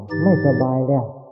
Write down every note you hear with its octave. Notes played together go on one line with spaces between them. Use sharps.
G#2 E3 D#4 G4 A6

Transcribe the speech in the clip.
ไม่สบายแล้ว